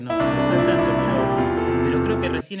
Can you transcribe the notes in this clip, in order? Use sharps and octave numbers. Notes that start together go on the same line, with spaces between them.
E4
C2 D4
D4
A#2 F3
E4
C2 E4
E4
A#2 F3
G4
E2 F4
A4
C3 F3
E2
C3